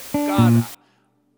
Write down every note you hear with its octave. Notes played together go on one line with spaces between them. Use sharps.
D4
A#2